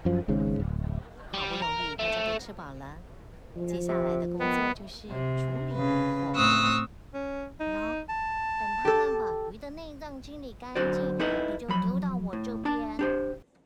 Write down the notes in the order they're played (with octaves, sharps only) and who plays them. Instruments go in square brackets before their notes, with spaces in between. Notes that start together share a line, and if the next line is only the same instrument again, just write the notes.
[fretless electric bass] F#2 F3
G#1 G#2 C#3
D1
[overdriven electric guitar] G3
A#4
A3
[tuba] F3
[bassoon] C3
[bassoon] D#3 [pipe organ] B3
[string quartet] C3
C#3 B4
A2 C4 C#6 D#6 E6 F#6
[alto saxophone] C#4
D#4
A5
[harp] G4 A4
[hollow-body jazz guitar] F#2 D3 F#4 C5 D5
D#4 E4 A4 B4 D#5
F3 F#3 B5
A2
D4 A5
D4 G4 C5